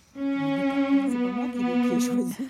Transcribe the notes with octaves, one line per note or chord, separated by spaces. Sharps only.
C#4
B3
B3